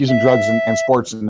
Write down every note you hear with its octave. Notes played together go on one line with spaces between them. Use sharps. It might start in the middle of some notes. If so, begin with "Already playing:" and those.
E5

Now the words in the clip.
using drugs and, and sports and